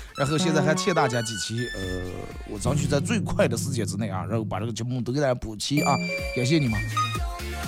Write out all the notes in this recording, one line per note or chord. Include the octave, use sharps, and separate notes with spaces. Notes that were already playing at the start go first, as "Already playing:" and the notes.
E6
F#3
C#6
A4
F#6
A6
G#2 D#3 F3 F#3
F3 G#4 D#5 D7
C#5
A2 A#6
D#6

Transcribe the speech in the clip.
然后现在还欠大家几期，呃，我争取在最快的时间之内啊，然后把这个节目都给大家补齐啊，感谢你们。